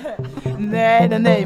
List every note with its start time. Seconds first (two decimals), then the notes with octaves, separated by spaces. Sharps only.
0.19 C3
0.46 C3
0.73 F3
1.00 F3
1.27 F3 C5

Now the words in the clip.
nee, nee, nee.